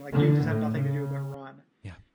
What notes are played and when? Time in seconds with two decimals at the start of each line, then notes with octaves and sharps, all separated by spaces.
0.12 D3
0.44 A2
0.76 C#3